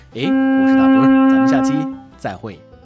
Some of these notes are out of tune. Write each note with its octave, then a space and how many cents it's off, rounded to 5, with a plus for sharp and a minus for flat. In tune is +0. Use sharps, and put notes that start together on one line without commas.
C4 +30